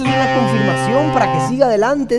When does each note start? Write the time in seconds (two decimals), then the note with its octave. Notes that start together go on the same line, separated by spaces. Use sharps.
0.06 C3 C4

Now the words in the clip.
es una confirmación para que siga adelante.